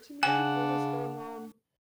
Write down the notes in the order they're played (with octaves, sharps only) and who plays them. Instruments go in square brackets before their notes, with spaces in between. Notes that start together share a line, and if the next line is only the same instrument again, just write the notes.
[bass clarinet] C#3 [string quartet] D4 [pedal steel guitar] F#5 [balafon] G#5